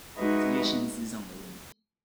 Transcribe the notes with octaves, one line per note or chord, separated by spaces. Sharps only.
G#3 D#4 F#4 B4 E5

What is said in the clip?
这些薪资上的问题。